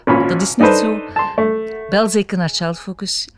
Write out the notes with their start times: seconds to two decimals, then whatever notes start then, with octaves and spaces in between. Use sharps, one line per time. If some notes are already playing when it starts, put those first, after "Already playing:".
0.07 G#1 A#2 C#4 B5
0.60 D4 D#4 A4 B4 C5
1.16 A5 C6
1.38 A3